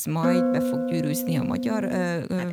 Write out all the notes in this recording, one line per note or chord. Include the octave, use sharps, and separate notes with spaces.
B3 C5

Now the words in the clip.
majd be fog gyűrűzni a magyar hát